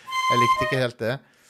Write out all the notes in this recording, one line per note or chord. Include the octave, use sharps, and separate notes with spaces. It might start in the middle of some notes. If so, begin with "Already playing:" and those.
C6
D#5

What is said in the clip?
jeg likte ikke helt det.